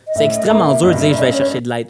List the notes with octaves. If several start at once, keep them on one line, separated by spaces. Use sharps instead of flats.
D#5
A2 E5
D#5
A#3 E5
E5
G2 D#5
E5
D5
C#4 D#5
C#5